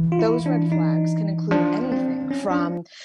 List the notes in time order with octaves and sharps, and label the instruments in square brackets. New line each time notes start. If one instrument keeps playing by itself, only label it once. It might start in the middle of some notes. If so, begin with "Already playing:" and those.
Already playing: [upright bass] E3
[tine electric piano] F4
E4
D4
D#4
[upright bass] F3 [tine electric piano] D4
[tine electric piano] C4
C#4
D4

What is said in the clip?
Those red flags can include anything from